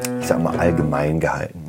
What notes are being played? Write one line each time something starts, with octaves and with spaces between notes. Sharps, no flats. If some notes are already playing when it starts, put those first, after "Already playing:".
Already playing: B2
E2
B2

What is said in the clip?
ich sag mal, allgemein gehalten.